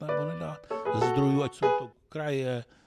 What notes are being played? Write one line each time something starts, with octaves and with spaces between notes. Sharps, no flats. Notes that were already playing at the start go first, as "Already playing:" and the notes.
B4 D5
A4 C#5
G#4 B4
F#4 A4
G#4 B4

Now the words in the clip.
nebo nedát. Ze zdrojů, ať jsou to kraje,